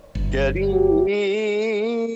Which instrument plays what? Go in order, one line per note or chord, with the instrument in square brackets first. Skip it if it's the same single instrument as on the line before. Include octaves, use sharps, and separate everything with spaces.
[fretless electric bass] G1
[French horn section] F#3 A3 G4